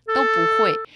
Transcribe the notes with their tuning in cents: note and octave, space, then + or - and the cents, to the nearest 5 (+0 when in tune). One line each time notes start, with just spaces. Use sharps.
A4 +10